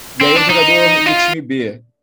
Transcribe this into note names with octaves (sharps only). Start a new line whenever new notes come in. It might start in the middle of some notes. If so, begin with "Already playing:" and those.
C4
D4
D#4
F4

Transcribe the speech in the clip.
E aí um jogador do time B